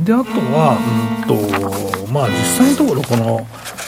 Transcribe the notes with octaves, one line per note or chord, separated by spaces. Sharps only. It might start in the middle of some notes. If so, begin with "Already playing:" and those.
A3 A#3
F2 C4 B4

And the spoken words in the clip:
で、あとは、うんと、まあ実際のところ、この、